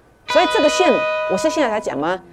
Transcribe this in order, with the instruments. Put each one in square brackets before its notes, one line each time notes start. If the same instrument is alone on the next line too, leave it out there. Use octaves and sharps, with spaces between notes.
[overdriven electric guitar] B4 [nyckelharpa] D#5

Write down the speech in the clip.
所以这个线，我是现在才讲吗？